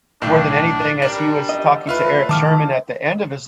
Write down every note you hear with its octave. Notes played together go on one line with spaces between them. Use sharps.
B1 A2 D#3 D4
G3 D4 A#4
D#5
A3 E4 F4 B4
D#3 A5 D6 F6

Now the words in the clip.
more than anything as he was talking to erik sherman at the end of his